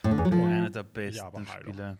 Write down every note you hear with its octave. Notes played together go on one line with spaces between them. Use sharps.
A2
D3
E2
F#3
F3